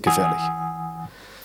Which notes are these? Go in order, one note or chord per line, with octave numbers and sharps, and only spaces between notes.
E3 F#5 G#5 D#6 E6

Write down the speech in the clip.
gefährlich.